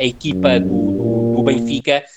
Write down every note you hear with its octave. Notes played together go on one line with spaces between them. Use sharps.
F#2
G2
A#2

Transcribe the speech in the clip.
a equipa do, do, do, Benfica